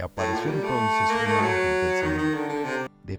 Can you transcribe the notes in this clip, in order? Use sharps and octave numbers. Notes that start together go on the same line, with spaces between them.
A2
A#2
G3
A3
A#3
A3
F#3
D#3
D#3
D3
D3
C3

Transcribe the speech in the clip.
apareció entonces un ángel del Señor, de